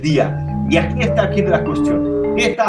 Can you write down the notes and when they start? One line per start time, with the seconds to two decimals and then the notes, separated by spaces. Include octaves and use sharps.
0.10 D3
0.29 E2
0.48 G#3
0.68 E2
0.87 D3
1.07 D5
1.27 G#4
1.46 A3
1.66 D4
1.86 D5
2.05 G#4
2.24 A3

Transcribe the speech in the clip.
día. Y aquí está aquí la cuestión. ¿Qué está